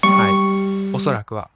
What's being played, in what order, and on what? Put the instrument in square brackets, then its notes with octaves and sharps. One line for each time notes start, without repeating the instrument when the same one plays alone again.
[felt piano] G3 [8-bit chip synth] C#6